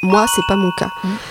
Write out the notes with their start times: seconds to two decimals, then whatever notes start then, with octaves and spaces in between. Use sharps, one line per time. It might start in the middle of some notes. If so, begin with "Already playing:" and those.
Already playing: D#7
0.10 A#5 C#6 F#6
0.27 F#7
0.42 E7